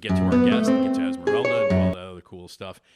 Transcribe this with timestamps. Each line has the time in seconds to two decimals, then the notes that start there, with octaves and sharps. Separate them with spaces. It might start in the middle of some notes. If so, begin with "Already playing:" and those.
0.09 F#2
0.32 B3
0.52 A3
0.68 C4
1.27 G#4
1.45 C#5
1.70 F#2